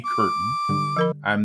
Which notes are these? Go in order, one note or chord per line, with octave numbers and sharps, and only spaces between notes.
D6
F3 A#4 B5